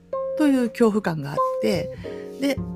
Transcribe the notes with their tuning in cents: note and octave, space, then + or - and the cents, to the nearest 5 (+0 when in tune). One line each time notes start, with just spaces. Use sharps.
C5 +30
C5 -15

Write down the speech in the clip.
という恐怖感があって、で、